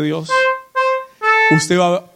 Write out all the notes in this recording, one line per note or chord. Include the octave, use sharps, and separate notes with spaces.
C5
C5
A4